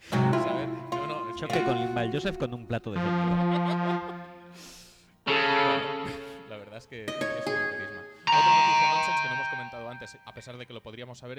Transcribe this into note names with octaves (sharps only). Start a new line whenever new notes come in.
G#2 C3 F#3
E4 F4
F4
F4 F#4
F3
C#3 A4
D#5
C#5
G#4
G5 A#5